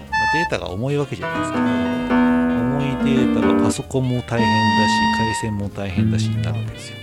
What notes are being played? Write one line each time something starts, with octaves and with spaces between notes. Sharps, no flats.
A5
E3
D#4
E2
A#5
E2
A#3
D4
G2
A3 A#5
A2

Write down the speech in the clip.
まあデータが重いわけじゃないですか。なる重いデータがパソコンも大変だし回線も大変だしになるわけですよ。